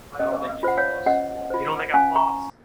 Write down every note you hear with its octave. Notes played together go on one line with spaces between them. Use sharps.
C#4 D#5
F4 C5 F#5
C#5 F5
C#4 D#5 F#5
F4 C5
C#4 F5 G#5
A#5 C#6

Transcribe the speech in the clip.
I don't think you floss. You don't think I floss?